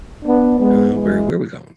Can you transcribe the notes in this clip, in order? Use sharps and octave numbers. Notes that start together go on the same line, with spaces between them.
B3 D4
G#3 B3
E3 G#3